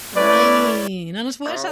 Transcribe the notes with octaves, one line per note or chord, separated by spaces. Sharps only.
A3 C#4 E4 B4 D5